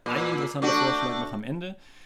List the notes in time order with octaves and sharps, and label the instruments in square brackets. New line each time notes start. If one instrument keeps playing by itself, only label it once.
[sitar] A#2
A3 D4 F#4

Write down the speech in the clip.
Ein interessanter Vorschlag noch am Ende.